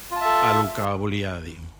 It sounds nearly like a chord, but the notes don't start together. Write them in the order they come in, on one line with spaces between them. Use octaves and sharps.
F4 A5 E5 A4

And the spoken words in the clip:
a el que volia dir.